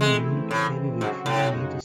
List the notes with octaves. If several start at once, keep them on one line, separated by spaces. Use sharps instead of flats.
E3 G#3 A3 C4 E4
A2 C#3 E3 C4
G#2 C#3 F#3 C4 F#4
A2
F#2 C#3 G#3 D#4 F#4